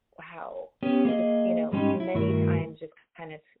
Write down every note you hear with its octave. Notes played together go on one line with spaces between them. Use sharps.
B3 C#4 G4
A#3 G#4 D#5
G#2 G3 G#3 C#4 D#4 G4
E4
G2 D#3 A3 E4 F#4 A#4